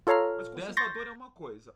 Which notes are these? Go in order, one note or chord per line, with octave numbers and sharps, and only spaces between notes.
F4 A4 C#5 F5 A#5 F6
C6 C#6 G6 A6 A#6